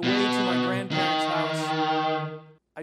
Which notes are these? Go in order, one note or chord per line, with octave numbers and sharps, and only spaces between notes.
B2
D#3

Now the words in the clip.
way to my grandparents' house, I